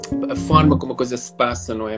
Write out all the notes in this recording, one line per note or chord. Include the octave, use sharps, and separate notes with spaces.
C#4
F2 D#3 C4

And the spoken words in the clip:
a forma como a coisa se passa não é?